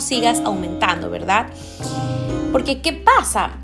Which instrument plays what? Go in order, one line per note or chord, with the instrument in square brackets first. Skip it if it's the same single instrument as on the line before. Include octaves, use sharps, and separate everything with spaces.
[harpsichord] C#3 C#4 D#4
[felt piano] C#2 D3 [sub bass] B2 [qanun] D#3 C4
[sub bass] G1 [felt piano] C#4 F4 [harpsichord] D#4 B4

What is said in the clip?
sigas aumentando, ¿verdad? Porque ¿qué pasa?